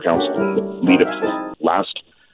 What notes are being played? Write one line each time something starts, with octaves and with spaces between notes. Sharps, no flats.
A3 A#3 C#4 D4 F#4 G4
G3 E4 A#4
A3
C4 D#4 F#4 A#4 C5 F5
E5 F5 G#5
C4 D#4 E4 G#4 A5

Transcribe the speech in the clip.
Council in the lead up to the last